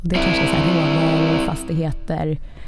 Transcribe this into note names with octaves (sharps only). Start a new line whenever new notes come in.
C4 E4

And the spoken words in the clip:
Och det kanske är så råvaror, fastigheter,